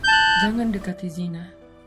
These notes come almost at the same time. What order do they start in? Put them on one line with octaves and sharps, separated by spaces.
G6 A5 F#6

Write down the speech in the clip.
jangan dekati zina.